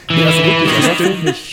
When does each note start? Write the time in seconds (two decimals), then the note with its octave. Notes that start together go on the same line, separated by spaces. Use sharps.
0.10 E3
0.28 E3
0.44 E3
0.67 D#3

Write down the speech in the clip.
Nee, also wirklich, das, das war so nicht.